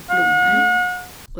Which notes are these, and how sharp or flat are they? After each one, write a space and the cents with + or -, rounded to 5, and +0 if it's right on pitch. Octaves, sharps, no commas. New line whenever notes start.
F#5 -40